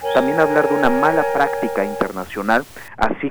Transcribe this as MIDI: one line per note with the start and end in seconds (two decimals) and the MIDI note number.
0.02 2.05 70
0.02 2.05 73
0.02 2.05 79
0.02 2.05 80